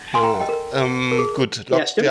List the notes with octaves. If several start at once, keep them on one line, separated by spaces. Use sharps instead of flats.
G#5 C6
G5 A#5
D#5 G5
A#4
A#4
G#4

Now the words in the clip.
Ja, ähm, gut, Ja, lockt stimmt's.